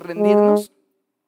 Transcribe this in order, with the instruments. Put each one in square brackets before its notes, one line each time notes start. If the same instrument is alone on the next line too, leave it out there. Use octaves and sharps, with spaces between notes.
[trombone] G#3